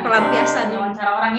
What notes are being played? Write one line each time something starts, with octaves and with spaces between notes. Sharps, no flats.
C3 G#3 D4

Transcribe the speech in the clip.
Hmm, pelampiasan wawancara orang.